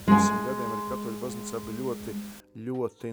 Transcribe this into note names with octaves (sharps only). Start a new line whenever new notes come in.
G#3 G#5